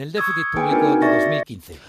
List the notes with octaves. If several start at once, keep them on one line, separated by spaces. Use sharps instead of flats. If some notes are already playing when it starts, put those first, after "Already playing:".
C#6 D#6 E6 G#6
A#3 G#4 B4 G5 G#5
C4 D4 D#4 F#4 A#4 B4
D5 E5 C#6 A6 A#6